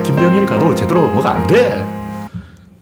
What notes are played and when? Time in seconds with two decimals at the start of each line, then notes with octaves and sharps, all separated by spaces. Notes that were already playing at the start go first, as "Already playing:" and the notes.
Already playing: G#2 F3 A#4
0.17 C4 C5
0.56 G#2 F3 A#4
0.96 G#4
1.35 G#2 F3 A#4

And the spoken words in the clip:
이병헌이 가도 제대로 뭐가 안 돼.